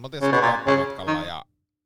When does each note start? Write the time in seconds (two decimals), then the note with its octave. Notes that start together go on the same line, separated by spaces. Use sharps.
0.21 C#3
0.32 B2
0.42 A#2
0.67 C#3
1.07 D#3